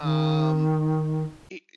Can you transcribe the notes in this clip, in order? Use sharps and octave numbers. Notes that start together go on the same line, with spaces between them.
D#3